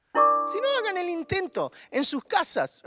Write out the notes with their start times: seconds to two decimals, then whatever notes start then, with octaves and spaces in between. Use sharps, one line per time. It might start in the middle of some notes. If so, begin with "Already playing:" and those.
0.15 D4 E4 A#4 D5 C#6 D6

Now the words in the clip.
Si no, hagan el intento en sus casas.